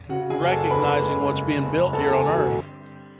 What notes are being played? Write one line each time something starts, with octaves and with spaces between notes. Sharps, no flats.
C#3 F#4 F#5
G#4 G#5
F#1
A4 A5
E2 B4 B5
G#3
C#3
F#1
E2 A4 A5
G#4 G#5
G#3
F#4 F#5